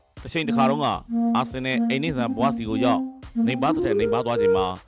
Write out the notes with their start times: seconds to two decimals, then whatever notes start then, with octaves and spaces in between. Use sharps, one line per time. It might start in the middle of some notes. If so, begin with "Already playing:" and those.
0.43 A#3
1.09 A#3
1.73 A#3
2.05 C4
2.17 A#3
2.27 C4
2.38 A#3
2.70 C4
3.35 A#3
3.47 C4
3.68 D#4
3.78 F4
3.89 G#4
4.00 A#4
4.33 A#4